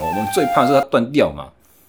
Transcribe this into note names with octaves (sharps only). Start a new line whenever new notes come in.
A5
G5
G5
F5